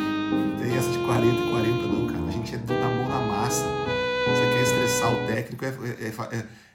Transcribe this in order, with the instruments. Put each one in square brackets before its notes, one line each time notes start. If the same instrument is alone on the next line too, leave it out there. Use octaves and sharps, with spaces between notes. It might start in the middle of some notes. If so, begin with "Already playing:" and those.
Already playing: [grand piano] G#1 G#2 D#3 G3 C4 [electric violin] D#4
[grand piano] G#2 D#3 G3 C4
[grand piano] F1 [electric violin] F4
[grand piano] D#2 D3
F1
D#2 D3
C2
[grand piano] C3 D#3 B3 [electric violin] G4
[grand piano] C2 [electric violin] G#4
[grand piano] C3 D#3 B3
[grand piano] B1 [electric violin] B4
[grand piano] B2 G#3 D4
B1
B2 G#3 D4